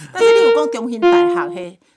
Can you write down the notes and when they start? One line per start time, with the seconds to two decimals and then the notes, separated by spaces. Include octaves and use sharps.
0.20 A#4
1.03 F4